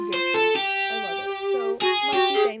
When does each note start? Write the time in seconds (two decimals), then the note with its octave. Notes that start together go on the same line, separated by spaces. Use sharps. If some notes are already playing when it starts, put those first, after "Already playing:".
Already playing: F4
0.14 C5
0.34 A4
0.56 G4
1.82 F#4 G#4
2.13 F#4 G4
2.35 G#4